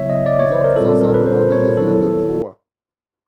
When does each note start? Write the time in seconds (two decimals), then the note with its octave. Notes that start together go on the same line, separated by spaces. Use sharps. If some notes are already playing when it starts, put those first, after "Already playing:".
Already playing: C#3 F#3 B3 E4 C#5 E5
0.10 D#5
0.26 D5
0.39 C#5
0.52 C5
0.64 A#4
0.76 A#2 G3 C4 F4 A4
0.89 A4
1.01 A#4
1.14 B4
1.26 C5
1.52 C#5
1.77 D#3 F#3 B3 E4 A4